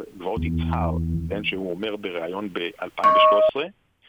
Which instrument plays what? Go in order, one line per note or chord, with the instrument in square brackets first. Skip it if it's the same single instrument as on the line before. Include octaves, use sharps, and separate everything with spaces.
[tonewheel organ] E2
[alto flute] D#5 [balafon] C#6